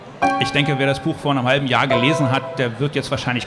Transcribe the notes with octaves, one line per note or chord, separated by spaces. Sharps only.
C#4 G5 C#6
B4 C5 E5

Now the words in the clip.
ich denke, wer das Buch vor einem halben Jahr gelesen hat, der wird jetzt wahrscheinlich